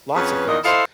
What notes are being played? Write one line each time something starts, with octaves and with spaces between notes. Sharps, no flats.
F2 B3 C#4 G#4 B4
E2 A#2 D#3 A#4 D#5
E4 A4 C5 D#5 F5